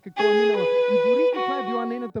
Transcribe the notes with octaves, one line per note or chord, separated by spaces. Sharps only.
G#4
B4
F#4